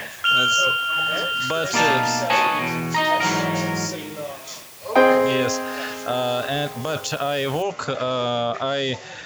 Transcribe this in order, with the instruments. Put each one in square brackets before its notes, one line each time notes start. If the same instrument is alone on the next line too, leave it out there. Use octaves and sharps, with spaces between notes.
[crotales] F6 F7 G7
[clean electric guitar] B2 A#3 D#4 D5 F5 A5
B4 C#5 D#5 G#5 A5
E2 B2
D#4 D#5 A#5
G#2 E3 F#3 A#4
[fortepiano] C4 G#4 C5 D#5 G5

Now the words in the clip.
That's, but uh, salary as a sailor. yes uh, and but i work uh, i